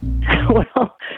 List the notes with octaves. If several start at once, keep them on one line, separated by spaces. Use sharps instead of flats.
A#1 C4
D4
A#2